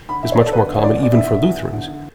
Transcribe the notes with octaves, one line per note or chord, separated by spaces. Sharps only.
D3 B5
E2 E5
C#5
E2 D5
A4
D3 B4
D3
C#5
E2 D5
E2 D5
D3 E5
D3
E2
E2
D3
D3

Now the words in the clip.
is much more common, even for Lutherans.